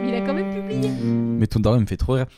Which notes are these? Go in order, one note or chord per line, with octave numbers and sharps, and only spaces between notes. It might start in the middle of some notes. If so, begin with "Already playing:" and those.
Already playing: G3
C3
A#2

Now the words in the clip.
Mais il a quand même publié. Mais ton daron il me fait trop rire.